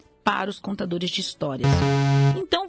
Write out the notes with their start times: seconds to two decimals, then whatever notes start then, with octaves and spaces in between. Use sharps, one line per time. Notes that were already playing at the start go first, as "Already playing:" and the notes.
1.64 C#3
1.73 F2
1.81 C#3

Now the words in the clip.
para os contadores de histórias. Então